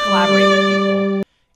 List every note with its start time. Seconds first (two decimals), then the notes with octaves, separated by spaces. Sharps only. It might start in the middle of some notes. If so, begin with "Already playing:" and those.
Already playing: D5
0.10 G3
0.27 G3